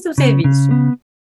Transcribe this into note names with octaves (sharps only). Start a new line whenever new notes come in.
C#3
C#3
B3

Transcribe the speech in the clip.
seu serviço.